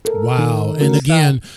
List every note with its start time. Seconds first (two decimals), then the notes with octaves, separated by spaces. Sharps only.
0.05 A4 A#4
0.38 D#3 D#4
0.81 A3 C#4 F#4 A#4